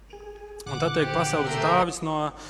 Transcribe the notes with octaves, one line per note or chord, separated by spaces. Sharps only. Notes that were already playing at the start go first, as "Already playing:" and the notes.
G#4 G#5
A#2 D3 F#5 D6 F#6
G4 C5
A3 A#4 C5 E6 G6